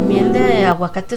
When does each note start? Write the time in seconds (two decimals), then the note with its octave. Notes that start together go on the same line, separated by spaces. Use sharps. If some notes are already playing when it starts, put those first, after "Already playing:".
Already playing: B2 F#3 A3 C4 E4 B4
0.09 G4
0.15 F#4
0.40 G4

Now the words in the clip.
miel de aguacate